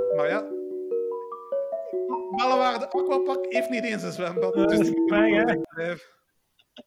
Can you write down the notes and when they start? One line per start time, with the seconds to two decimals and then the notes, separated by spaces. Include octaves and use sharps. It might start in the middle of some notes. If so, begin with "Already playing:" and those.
Already playing: G4 B4
0.10 D5
0.31 D4
0.51 F#4
0.71 F#4
0.91 A#4
1.11 B5
1.32 D6
1.52 C#5
1.72 E5
1.93 F#4
2.13 A#5
2.34 G5
2.53 C#5
2.75 A#5
2.94 F#4
3.15 F#4
3.35 C#5
3.55 E5
3.76 E5
3.96 E5
4.17 E5
4.37 A#4
4.57 E4
4.77 E4
4.97 E4
5.17 E4
5.38 A#4